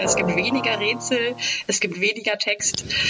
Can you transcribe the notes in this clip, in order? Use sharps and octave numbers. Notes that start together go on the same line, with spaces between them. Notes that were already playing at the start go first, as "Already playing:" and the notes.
A1 D2 A2 D3 D#3 G3
A#2 D#3